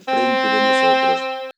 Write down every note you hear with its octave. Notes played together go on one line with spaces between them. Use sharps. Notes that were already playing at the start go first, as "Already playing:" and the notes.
C4